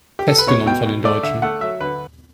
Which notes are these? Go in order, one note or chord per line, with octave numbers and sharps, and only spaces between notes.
G4
A4
B4
B2 C#5
B2 G5
B2
A3 D5
D3 E5
A3 F#5
F#3 E5
D3 B4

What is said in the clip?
festgenommen von den Deutschen.